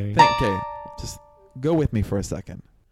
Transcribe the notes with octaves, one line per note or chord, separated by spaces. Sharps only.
D5 A5 A#5